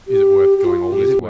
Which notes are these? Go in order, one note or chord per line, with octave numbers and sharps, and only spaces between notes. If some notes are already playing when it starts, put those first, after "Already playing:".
G4
G4
F4
G4